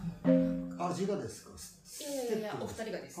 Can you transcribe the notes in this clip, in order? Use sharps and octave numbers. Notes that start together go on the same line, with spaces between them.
F3 C4 C5 D#5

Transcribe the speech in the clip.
なんか味がですか？いやいやいやお二人がです。